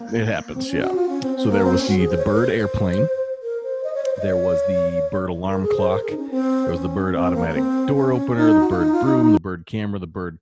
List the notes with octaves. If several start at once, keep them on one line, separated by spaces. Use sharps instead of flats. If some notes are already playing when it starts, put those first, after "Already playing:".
Already playing: A#3
A#3
C4
C#4
F#4
F4
C#4
C4
C4
A#3
C4
C#4
F#4
G#4
C5
C#5
C5
A#4
C5
A#4
C5
D#5
C#5
C5
C5
D#5
C#5
A#4
G#4
C5
A#4
G#4
D#4
C#4
C4
C4
C#4
C4
A#3
A#3
C4
C#4
D#4
F#4
F4
D#4
F4
D#4
D#4